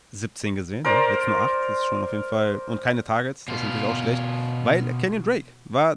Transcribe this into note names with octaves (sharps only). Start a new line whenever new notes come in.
A#4 C5 D5
B2 F4